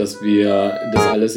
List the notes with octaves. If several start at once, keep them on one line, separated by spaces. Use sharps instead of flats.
B4
E5
G#2 G#4 A#4